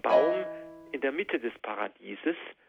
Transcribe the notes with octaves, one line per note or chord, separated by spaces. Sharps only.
E3 D#5 E5 G#5 B5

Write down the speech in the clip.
Baum in der Mitte des Paradieses